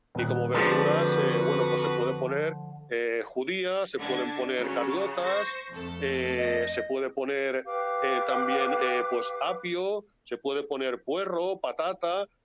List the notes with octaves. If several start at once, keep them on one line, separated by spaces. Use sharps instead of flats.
D#1 F#6
F2 D3 F3 G#3 F#4 B4
D3 D4 G#6
C#3 F#3
C5 C#6 A#6
F2 A3 A4
D#5
G4 B4 F5 D6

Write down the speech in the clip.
y como verduras, eh, bueno, pues se puede poner eh, judías, se pueden poner cargotas, se puede poner también pues apio, se puede poner puerro, patata